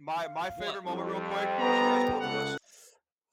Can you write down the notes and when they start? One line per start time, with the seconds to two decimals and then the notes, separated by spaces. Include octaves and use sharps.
0.22 F5
0.85 F2 G3 E4
1.25 G5
1.59 B3 A#5
2.20 C#2 A4 F#5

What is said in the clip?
My my favorite What? moment, real quick, because you asked both of us.